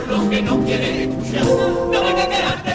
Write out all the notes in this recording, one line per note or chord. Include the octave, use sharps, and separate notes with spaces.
G2 D#3 G#3
D#2 C3
F4 A#4 C5
F#3 C5 C#5 F7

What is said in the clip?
lo que no quieres escuchar. No venga a quedarte